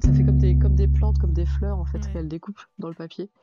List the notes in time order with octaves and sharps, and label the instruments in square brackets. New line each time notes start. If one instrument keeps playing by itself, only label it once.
[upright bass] C#2 B3